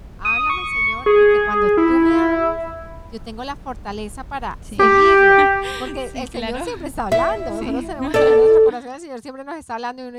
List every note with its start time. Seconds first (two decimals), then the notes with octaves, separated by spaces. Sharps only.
0.25 D#6
0.50 C#6
1.06 G#4
1.77 E4
4.79 G4
7.12 E4
8.14 A4 D5